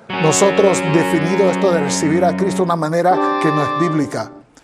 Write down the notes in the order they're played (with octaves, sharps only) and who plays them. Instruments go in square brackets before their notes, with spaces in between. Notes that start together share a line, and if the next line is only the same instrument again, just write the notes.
[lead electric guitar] F#3 C#4
[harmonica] C4 C5 D5 [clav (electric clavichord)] D4 G4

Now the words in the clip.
nosotros definido esto de recibir a Cristo de una manera que no es bíblica.